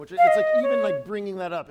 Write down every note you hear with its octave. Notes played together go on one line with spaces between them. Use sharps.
F5
D#5
C#5